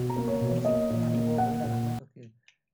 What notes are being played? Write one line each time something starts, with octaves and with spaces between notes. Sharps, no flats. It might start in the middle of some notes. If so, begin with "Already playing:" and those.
Already playing: B2
A#5
A#3
C#5
B2
C#5
C#5
A#3 D#5
A#2
A#3
A#3 F#5
A#2